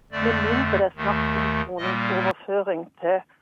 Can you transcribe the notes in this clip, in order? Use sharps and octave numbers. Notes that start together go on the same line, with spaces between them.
F2 D3 A3 D5
D#2 D#3 A3
A#2 G3 A#3 D#5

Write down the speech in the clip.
Med mindre det er snakk om soningsoverføring til